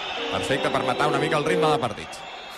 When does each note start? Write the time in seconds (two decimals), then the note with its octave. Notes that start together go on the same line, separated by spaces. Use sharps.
0.18 C4 D4 A#4
0.50 D2 D3 G3 C4 C5
0.95 D#3 E3 B3 F4 G4
1.44 C4 D4 D#4 A#4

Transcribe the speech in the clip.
Perfecte per matar una mica el ritme de partit